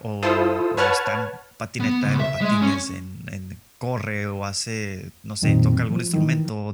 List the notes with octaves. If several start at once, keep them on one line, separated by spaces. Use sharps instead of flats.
E4 F4 A4 C5 D#6 E6
B4 C#5 F#5 A5 F6 G#6
B3
C#2
E5
G#3
C#4
F2 A#2 D#3 F#3 C4
F3
D#3 E3